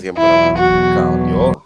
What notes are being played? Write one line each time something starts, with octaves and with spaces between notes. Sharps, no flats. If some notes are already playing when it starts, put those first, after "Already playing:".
E2 B2 F#3 E4
F#4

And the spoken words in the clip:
siempre, man. Cabrón. Yo,